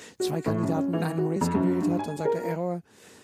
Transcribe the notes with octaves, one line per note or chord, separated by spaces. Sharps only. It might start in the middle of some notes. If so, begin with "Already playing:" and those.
F#4
A2
F#2
C#4
E3
F#4
F2
F#2
G2
G#5
A#4